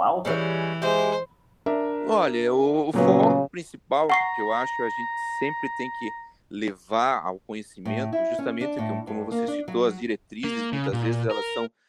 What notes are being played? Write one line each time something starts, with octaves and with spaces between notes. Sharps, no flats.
E3 G3 G#3 C#4
G#3 E4 G4 C5
D4 A#4 E5
A#2 C#3 F#3 B3
F#5 A#5 C#6 C7
A2
E4
C#4
D4
A2
G2
A#3
D4
F#3
A#3
C#3
A#2
A#4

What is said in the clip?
alta? Olha, o, o foco principal que eu acho a gente sempre tem que levar ao conhecimento, justamente como você citou, as diretrizes muitas vezes elas são